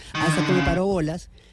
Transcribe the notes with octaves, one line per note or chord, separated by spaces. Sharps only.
D#3
D3
C#3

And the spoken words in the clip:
hasta que me paró bolas.